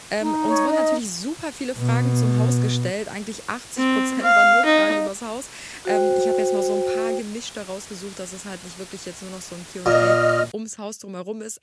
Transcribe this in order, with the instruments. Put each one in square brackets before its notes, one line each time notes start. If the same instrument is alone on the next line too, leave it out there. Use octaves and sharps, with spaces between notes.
[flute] D#4
[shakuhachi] C#5
D#5
[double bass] B2
[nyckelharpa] C4
F5
D#4
[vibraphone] F#4 C5 G5
[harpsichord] A#2 [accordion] D#5 F6